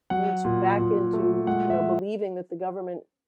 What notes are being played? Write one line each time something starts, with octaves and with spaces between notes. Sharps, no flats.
F#3 F#5
A#2
A#2
A3
G#3 F#5
E5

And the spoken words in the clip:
into back into you know believing that the government